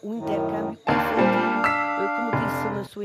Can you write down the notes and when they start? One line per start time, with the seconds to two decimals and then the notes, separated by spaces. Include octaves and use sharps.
0.16 F#2 A2 D#3
0.87 D#2 D4 F5 A5
1.17 A#2 G3 C4
1.64 E6 B6
2.33 F1